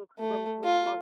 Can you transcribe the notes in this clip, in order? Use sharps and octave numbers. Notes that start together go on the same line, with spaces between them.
A3
F4